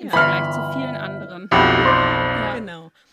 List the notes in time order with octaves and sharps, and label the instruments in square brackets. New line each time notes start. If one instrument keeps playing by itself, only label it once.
[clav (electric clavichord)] G1 E3 [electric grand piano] B5 F6
[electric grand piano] B1 F2 [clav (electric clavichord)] E4 F#4 G4
[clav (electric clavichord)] C5 D5